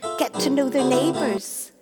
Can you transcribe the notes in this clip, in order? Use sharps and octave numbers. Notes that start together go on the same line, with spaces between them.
F4 A4 E5
D#3 F#3 G#3 B3 D4
C#2
D2 B3 F#4 G#4 C5 D5
D3 C4 E4 F#4 G4 B4
B2 A3 F4 G4 A5 B5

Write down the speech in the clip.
get to know their neighbours,